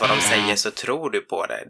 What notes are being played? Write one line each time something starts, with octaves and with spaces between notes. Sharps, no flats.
C3
C#3
F2
G#2